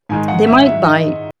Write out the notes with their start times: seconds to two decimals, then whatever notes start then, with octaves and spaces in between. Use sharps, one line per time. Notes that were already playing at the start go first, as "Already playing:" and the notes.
0.09 G#2 D#3 G#3 G#5
0.28 F#5
0.47 E5
0.66 E5
0.84 D#5